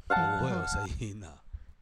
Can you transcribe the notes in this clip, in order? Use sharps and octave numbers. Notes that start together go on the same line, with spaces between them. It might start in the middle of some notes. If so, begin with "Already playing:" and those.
F5 F#5 A5